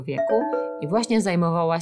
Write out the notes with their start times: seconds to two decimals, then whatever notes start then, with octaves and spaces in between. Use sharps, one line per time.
0.18 E5
0.29 C#5
0.41 D#4
0.53 B4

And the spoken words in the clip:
wieku i właśnie zajmowała